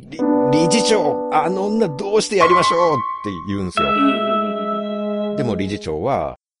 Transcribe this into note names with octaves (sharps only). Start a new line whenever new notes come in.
B3 D4
C6 C#6 B6
G#3 E5